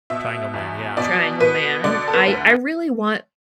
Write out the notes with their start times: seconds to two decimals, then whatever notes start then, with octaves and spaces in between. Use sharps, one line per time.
0.10 B2 E5
0.53 E2
0.97 B2 D5
1.40 B2 B4
1.84 D3 D5
2.08 A4
2.13 B4
2.27 D2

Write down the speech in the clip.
Triangle Man, yeah. Triangle Man. I I really want